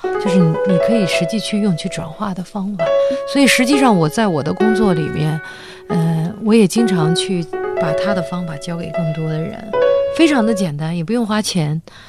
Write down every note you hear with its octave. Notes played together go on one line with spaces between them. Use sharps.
F#4
G#4
B4
G#4
B4
C#5
E5
E5
E5
E5
E5
C#5
G#4
F#4
G#4
F#4
F#4
F#4
G#4
E5
C#5
E5
E5
B4
C#5